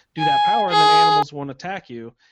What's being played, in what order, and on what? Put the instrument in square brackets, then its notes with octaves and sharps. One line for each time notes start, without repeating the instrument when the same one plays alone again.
[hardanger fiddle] G#5
G#4